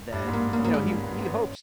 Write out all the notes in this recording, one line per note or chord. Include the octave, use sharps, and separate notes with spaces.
G2
A#2
G#2
A#3
A#3
C#3
A#3
G3 G#3
A#3
B3
B3
C#4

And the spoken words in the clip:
that you know he he hopes